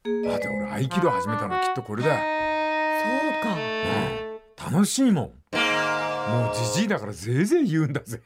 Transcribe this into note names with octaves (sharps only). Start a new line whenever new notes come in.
A#3 G#4
B4 D5 D#5
G#3 C5
F3
B4
D4
F#4
D#4
A3
G#2 A#3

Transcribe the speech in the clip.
あ、で、俺、合気道始めたのきっとこれだよ。そうか。うん。楽しいもん。もうじじいだからぜいぜい言うんだぜ。